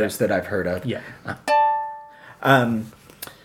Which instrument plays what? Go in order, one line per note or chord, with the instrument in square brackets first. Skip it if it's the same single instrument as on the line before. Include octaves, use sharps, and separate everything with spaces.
[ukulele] D5 A5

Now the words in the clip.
hers that I've heard of. yeah, Um,